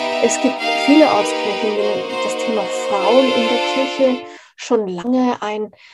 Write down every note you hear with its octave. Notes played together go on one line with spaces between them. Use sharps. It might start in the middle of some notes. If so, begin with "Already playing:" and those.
Already playing: B3 D#4 G4 E5
A#3 D#4 G4 F5
B4
A#3 D#4 F#4 C5
C5
C5
D4 F4 A4